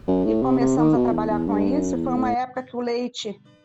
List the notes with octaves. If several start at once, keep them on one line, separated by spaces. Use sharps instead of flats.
F#2
A2
C3
C3
D#3
B2
E2
E2
G2
F#2
E2
A2